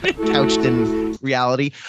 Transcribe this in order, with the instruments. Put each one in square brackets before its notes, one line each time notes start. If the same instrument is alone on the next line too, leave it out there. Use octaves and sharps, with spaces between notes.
[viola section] A3 F#4 A4 [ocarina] E4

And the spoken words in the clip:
couched in reality.